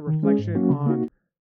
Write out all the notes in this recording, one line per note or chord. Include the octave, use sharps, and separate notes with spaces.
D#3
G#3 C#4 G#4
G#2
F#3 A#3 C#4 F#4
C#3
A#3 D#4 F#4